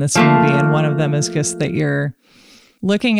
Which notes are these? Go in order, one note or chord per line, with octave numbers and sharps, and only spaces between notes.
F3 A3 A#3